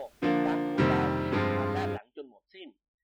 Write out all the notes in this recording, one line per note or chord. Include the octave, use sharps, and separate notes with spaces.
D3 F3 A#3 D4
F2 C3 D#3 G3 A#3
G2 F3 G#3 C4 F4